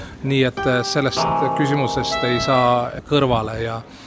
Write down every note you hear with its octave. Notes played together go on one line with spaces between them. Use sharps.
G4 G5
C3 E3 G#3 A3 A#4
E5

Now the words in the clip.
nii et äh, sellest küsimusest ei saa kõrvale ja